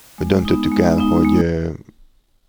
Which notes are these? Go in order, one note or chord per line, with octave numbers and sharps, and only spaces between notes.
G#3
B3 D#4
G#3
B3 D#4
G#3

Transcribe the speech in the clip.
hogy döntöttük el, hogy ö,